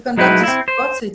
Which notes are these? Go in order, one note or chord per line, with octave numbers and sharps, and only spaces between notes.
F#3 G#3 D#4 E4 B4
C4 E4
C5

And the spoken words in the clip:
в контакте а, с ситуацией,